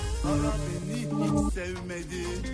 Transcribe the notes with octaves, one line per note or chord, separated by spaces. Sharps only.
D3 D4
D3
D3
G#3 D4
D#4
D4